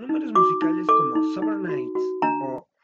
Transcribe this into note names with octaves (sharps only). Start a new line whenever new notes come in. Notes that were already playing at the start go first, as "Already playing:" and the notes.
D#4
F#4 D6
D#4
A4 D6
D#4
D#4
F#4
F#4
D4 A#5